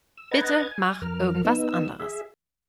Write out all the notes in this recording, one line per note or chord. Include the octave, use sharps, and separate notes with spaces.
E6
B4 D#5 F#5 A#5 G#6 A6
G#5
F2 A#4 F6
B3 D#4 E6
G#4 E5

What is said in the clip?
Bitte mach irgendwas anderes.